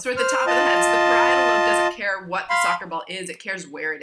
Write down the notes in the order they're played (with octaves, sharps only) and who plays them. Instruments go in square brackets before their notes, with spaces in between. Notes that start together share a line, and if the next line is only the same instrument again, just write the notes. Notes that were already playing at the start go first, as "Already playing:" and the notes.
[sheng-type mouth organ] C5 F6
F4 D#5 A5
F5 B5 C6